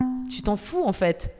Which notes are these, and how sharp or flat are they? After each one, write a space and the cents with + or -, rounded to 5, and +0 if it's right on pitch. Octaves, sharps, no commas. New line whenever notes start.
C4 -45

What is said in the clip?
tu t'en fous en fait.